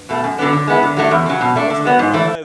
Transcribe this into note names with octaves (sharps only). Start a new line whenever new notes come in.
B2 A3
F#2
D3 F#3 B3 D4
D3
G#3 B3 E4
D3
F#3 A3 D4
E2
C#3 F#3
B2
A3 D4
D3
F#3 B3
G#2
E3 A3